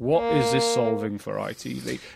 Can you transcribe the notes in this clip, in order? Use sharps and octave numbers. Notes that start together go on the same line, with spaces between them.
A#3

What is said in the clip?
What is this solving for ITV?